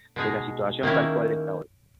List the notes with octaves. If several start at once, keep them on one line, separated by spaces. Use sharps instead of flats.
B2 G#3 D#4 G#4
D#3 A#3 C#4 E4